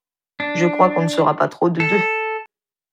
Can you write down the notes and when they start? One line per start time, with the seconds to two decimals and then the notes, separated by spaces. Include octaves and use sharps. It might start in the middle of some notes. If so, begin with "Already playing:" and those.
0.40 D4
1.80 A4